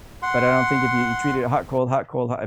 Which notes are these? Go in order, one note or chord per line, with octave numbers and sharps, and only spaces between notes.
F#5 C6